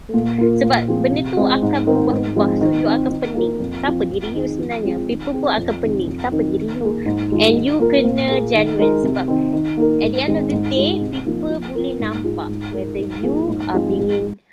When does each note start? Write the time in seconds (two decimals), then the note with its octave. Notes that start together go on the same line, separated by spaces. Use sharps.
0.14 A#2
0.38 A#3 F4 A#4
0.63 A#2
0.88 F3 C4 G#4
1.12 C3
1.37 G#3 C4
1.62 G#2
1.87 D#3 C4 D#4 A#4
2.12 G#2
2.36 F3 G#3 C4
2.61 D#3
2.85 C4 D#4
3.10 D#3
3.35 A#3 F4 A#4
3.60 F2
3.84 F3 C4
4.09 F2
4.34 D#3 C4 G#4
4.58 F3
4.83 G#3 C4 F4 G#4
5.08 D#3
5.33 C4 G#4
5.57 F2
5.82 C3 D#3
6.07 F2
6.31 D#3 C4 D#4 A#4
6.56 D#3
6.81 A#3 G#4
7.06 G#2
7.31 D#3 G#3 F4
7.55 D#3
7.80 A#3 F4 A#4
8.04 A#2
8.29 A#3 G#4
8.54 D#3
8.79 G#3 D#4 A#4
9.03 C3
9.28 D#3 C4
9.53 D#3
9.77 A#3 D#4 A#4
10.02 G#2
10.27 D#3 G#3 C4
10.51 G#2
10.76 G#3 F4
11.01 C3
11.25 F3 A#3 D#4
11.50 F3
11.75 C4 F4 A#4
12.00 G#2
12.24 G#3 F4 G#4
12.49 G#2
12.74 G#3 D#4 A#4
12.99 G#2
13.23 F3 A#3 F4 G#4
13.48 G#2
13.73 F3 G#3 C4
13.97 G#2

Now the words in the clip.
tu. Sebab benda tu akan berubah-ubah so you akan pening. Siapa diri you sebenarnya? People pun akan pening. Siapa diri you? And you kena genuine sebab at the end of the day people boleh nampak whether you are being